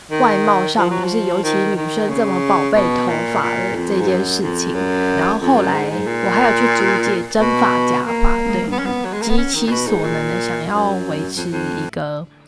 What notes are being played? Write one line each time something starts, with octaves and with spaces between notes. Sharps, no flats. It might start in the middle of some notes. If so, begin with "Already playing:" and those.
D#3
F3
F#3
F3
D#3
D#3
C#3
B2
A#2
A#2
F2
G#2
F#2
F2
F#2
F2
F#2
G#2
G#2
A#2
B2
A#3
B3
C#4
B3
F#3
G#3
A#3
B3
C#4
D#3
A#2
B2
G#2
A#2
F#2
F2
F2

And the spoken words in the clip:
外貌上，就是尤其女生这么宝贝头发的这件事情，然后后来我还有去租借真发假发，对，极其所能的想要维持一个